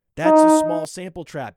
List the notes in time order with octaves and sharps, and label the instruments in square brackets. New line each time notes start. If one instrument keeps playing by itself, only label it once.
[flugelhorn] D#4